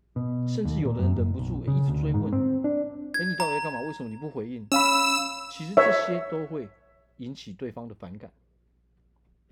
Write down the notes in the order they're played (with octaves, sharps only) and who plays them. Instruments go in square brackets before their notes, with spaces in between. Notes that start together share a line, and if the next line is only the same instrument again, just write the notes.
[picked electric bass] B2
D#2
A#2
F#2
F#1
B1
C#3
D2
G#2
C4
D4
[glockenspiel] G#6
A#5
[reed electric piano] C#4 F5 B5 [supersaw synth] E6
[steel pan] C#5 E5